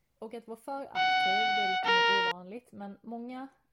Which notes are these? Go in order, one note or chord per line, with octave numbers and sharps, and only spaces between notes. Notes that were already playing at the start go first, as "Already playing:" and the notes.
F#5
A#4